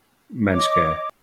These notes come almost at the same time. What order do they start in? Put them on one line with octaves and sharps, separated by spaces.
C#5 D6 D#5